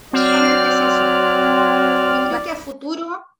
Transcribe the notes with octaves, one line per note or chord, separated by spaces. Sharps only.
F#3 C4 D5 F6